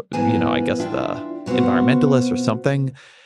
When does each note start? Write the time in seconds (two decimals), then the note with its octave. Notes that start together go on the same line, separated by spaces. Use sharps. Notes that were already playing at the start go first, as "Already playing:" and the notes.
0.13 G#2 E3 A#3 B3 G#5 A5
0.80 E3 D4 F4 E5 G5
1.46 B2 B3 C4 F4 F#4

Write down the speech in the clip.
you know, I guess the environmentalists or something.